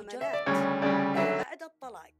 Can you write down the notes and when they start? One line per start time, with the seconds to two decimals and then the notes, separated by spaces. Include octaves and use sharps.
0.21 E5
0.33 D5
0.46 D2 C#3 G3 C#5
0.82 D2 C#3 G3 D5
1.16 D3 F#3 E5